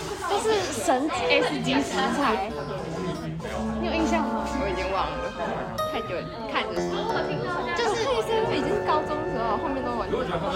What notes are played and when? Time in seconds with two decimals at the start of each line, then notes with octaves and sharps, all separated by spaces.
1.20 B4
1.64 G2
1.91 F#3
2.21 F#5
2.50 D3
2.78 C2
2.96 F#2
3.15 D#4
3.52 A3 C#5
3.87 C#4 D4 F4
4.42 C#6 G#6 C7
4.95 B3 A4 C5 D#5 D#6 G6
5.39 A3 A#3 E4
5.78 D#5
6.77 F2
7.10 D2
8.20 F#1 F#4 C#5 F5 A5